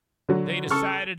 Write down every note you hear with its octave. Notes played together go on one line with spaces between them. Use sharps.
D3 F#3
C#3 A4 C#6 F6